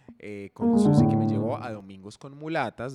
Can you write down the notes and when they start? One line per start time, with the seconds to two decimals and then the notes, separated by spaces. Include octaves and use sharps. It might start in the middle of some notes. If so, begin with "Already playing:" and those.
0.61 A#3
0.73 G#3
0.85 D3
0.97 A2